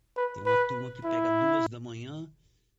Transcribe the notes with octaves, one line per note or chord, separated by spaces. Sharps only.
B4
B4
E4